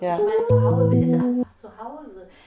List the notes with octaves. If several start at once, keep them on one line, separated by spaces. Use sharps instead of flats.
G#4
A4
A#4
A2 B4
E3
B3